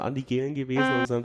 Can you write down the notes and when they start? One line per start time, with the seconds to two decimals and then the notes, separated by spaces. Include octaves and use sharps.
0.76 C4